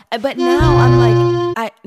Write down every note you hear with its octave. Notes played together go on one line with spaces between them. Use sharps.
F4
B2 F4